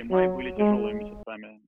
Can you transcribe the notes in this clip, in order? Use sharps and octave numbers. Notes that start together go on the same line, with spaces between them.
F#3
G#3